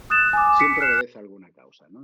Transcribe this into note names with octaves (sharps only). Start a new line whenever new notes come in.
D#6 F#6 A6 E7
G#5 D6
B6 C#7
F6 F#6 C7 E7